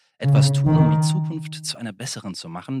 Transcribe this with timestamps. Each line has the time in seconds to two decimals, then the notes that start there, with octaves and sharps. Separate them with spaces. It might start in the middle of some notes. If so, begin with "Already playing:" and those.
0.24 C#3
0.67 D#3